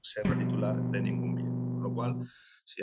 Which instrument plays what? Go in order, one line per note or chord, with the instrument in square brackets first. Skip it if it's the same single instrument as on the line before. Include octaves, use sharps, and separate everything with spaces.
[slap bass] B2 F3 G3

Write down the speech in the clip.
ser la titular de ningún bien. Con lo cual, si